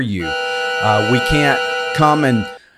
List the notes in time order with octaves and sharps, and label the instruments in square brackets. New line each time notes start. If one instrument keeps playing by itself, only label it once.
[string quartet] A#4 B4 E5 G5 F6 F#6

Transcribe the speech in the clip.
you. Uh, we can't come and